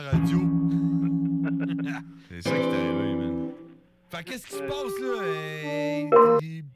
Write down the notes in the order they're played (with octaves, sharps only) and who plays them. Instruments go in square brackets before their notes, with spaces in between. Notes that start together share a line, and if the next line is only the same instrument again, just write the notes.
[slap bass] E3 F3 B3 C#4
[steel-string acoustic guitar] D2 E3 C4 G4 D5
[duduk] G4
D4
[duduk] A#3 [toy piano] A#4 C6